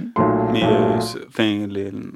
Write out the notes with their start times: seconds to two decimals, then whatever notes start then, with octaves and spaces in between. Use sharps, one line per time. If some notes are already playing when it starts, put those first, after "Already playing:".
0.16 B1 A#2 F#3 A3 C6
0.62 B1 A#2 F#3 A3